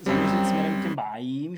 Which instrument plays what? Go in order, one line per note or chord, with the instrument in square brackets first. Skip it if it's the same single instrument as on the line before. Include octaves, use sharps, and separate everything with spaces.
[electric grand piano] F#2 G3 [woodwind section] C4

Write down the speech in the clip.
zaměřit směrem k těm bájím,